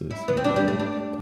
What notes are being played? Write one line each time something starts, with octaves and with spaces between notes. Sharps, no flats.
E4
B3
C4
D4
G3
A3
D4